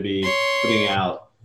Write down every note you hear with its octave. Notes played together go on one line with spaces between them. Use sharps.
C#5 C6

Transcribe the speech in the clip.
be putting out